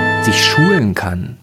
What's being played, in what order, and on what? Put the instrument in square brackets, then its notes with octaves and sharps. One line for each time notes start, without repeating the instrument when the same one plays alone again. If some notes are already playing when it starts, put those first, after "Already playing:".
Already playing: [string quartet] G#2 E3 G#3 B3 A4 A5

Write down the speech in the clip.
sich schulen kann.